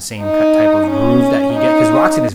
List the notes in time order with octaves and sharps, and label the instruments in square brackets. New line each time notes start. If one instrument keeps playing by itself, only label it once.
[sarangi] D#4
C#4
D#4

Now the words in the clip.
same cut- type of groove that he gets because Roczen is